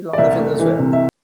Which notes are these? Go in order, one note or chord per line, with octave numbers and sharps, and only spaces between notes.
D5
C2 E5
A3
E3
C3
E5